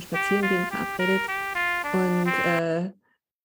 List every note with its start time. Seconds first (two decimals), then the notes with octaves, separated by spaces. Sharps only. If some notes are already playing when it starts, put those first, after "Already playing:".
0.14 G4
0.43 F4
0.71 G4
0.99 A#4
1.28 G4
1.55 F4
1.84 D4
2.26 C4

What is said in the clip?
Spazierengehen verabredet und äh,